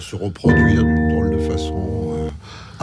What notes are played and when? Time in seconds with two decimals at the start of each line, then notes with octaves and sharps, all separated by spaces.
0.44 D#2 A#3 A6